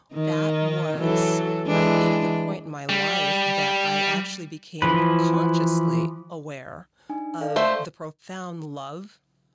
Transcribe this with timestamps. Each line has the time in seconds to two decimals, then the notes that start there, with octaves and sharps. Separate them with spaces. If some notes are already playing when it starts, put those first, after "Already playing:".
0.14 D#3 D#4
0.97 E3 F#3 A4
1.67 E3 G#3 D4
2.89 G3
4.82 E3 F3 B4
7.09 D4 D#4 G#5
7.41 A4 D5 F5
7.56 A3 C5 E5